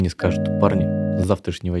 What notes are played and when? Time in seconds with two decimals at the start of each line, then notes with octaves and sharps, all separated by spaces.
0.20 G2 D#3 G#3 B3 C#5